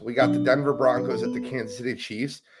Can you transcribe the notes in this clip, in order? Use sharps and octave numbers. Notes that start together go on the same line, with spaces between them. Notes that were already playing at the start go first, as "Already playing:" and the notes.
B2 F#3 D4 D5
B2 F#3 B4
A4
B3 B4